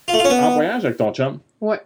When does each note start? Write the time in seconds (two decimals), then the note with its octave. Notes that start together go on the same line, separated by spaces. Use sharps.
0.08 F4
0.14 A3
0.19 F4
0.25 C#4
0.30 B3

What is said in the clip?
En voyage avec ton chum, Ouais.